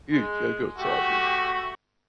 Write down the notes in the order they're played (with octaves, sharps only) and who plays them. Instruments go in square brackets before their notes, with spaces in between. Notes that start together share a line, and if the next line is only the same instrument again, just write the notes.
[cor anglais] G#3
[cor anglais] A3 [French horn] F#4 [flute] G4